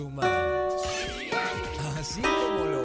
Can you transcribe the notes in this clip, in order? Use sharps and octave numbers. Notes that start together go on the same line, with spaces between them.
F#4 D5
A#4 F#5
D#4 E4 G4 D#5 E5